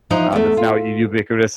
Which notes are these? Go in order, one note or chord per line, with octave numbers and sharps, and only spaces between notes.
E3 F3 D#4 F#5
E2 A3
F4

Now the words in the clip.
Uh, that's now ubiquitous.